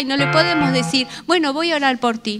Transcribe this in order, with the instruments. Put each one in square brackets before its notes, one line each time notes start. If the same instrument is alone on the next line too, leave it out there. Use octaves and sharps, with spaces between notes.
[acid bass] D3 [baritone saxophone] F3
[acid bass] E3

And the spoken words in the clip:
y no le podemos decir, bueno, voy a orar por ti.